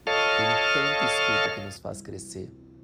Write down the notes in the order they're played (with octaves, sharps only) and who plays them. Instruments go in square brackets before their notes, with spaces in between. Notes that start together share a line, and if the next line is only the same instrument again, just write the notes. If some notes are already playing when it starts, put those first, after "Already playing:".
[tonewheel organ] A4 C#5 D#5 F5 A5 F6